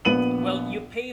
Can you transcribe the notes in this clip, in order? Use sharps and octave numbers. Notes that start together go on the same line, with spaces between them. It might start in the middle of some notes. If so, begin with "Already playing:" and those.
A#1 B3 D#7 F#7